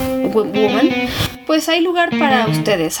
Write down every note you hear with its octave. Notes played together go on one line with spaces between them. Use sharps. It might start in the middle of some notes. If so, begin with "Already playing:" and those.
Already playing: C4
C4
B3
C4
B3
A#3
A3
D#3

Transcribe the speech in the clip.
wo- woman, pues hay lugar para ustedes.